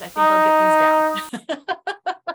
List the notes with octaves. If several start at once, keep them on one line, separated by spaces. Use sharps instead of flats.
D#4